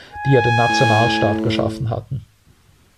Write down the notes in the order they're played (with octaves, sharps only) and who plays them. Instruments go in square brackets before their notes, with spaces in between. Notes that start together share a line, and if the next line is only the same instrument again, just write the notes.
[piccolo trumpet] G#5
[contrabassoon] A2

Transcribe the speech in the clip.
die ja den Nationalstaat geschaffen hatten.